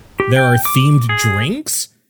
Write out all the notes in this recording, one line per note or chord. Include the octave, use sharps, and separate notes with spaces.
G4
G5
D6
G#4